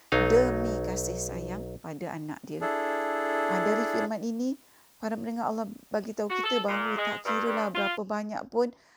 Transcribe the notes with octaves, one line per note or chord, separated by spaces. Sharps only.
B1 F#3 D#4 F5
D4 E4 G#4 A4
F#4
A4
A#2
G#3
G2
G2
F4